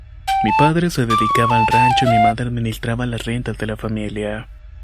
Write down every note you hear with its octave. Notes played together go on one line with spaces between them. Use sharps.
G5
A5
D6
C#6
A5
A5
G5
E5
F5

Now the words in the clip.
Mi padre se dedicaba al rancho y mi madre administraba las rentas de la familia,